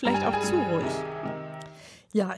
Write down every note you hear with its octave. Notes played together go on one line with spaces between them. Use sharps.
G2 G3 A#5
G#5
G5
G#4 G#5
G2 G3
C2 C3 D#3
C3 D#3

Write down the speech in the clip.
vielleicht auch zu ruhig? Ja,